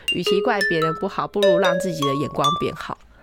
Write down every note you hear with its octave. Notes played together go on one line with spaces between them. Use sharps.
F7
G#4
A6
E6
D5
C#5
C#6
D6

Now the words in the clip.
与其怪别人不好，不如让自己的眼光变好。